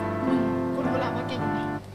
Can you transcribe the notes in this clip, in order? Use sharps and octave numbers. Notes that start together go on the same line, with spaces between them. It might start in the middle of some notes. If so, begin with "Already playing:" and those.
Already playing: G2 F3 A3 E4
C3 F3 A3 C4 F4
A2 E3 B3 D4 F4
D3 A3 D4 F4